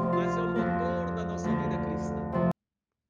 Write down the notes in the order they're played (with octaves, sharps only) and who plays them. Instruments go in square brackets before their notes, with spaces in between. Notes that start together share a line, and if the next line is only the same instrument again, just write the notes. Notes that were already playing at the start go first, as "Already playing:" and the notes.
Already playing: [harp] D2 C3 F3 A#3 G4
F4
F2 F3 A#3
D2 D3 A#3
C3 F3